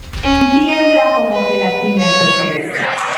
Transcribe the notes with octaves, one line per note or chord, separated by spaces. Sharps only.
C#4
D#5
B4
C#5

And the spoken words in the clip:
Tiembla como gelatina el presidente